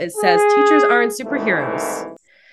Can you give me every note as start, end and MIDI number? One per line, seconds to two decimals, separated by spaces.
0.17 1.14 68
1.23 2.14 36
1.23 2.14 44
1.23 2.14 51
1.23 2.14 52
1.23 2.14 57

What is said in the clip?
it says teachers aren't superheroes.